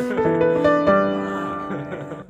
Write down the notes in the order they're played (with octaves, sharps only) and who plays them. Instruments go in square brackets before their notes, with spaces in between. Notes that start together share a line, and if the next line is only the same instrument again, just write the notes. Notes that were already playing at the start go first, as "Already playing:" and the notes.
Already playing: [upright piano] B3
A4
E3
B4
D4
D5
G3 D5